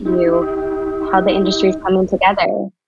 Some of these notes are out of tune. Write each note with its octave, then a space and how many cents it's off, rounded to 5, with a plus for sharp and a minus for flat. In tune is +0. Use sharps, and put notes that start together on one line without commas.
D#4 +40 G4 +0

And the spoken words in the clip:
you, how the industry is coming together